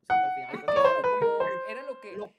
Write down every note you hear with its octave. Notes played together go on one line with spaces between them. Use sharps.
F#5
D5
C#5
C5
B4
A#4
C5